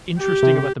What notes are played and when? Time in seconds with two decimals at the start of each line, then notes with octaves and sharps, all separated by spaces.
0.19 G4
0.43 C3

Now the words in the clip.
interesting about the